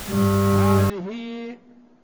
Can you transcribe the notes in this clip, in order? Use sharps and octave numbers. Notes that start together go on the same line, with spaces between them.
G2